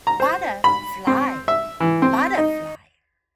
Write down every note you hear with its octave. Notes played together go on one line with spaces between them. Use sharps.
A#5
C5
B5
C4
E5
E3
C4
D#4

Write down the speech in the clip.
butterfly butterfly.